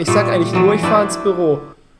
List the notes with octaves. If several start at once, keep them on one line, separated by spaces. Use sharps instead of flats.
A#2 G3 A3
E3 F#3 A3
D4 E4 B4 C5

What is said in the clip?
Ich sag eigentlich nur, ich fahre ins Büro.